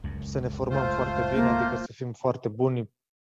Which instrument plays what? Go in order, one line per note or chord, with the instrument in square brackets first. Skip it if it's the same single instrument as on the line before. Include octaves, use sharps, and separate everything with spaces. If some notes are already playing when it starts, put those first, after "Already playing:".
[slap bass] C#2 F#2
[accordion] A3 F4 C5
[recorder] A#3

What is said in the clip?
să ne formăm foarte bine, adică să fim foarte buni,